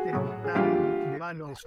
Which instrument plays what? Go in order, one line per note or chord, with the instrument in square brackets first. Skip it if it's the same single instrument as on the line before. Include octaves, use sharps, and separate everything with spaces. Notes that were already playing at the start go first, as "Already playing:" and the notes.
Already playing: [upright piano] F#4 G#4
[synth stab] A2 F#3 B3
[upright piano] G#4
[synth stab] E3 G3 A#3 D4 [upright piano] F4 G4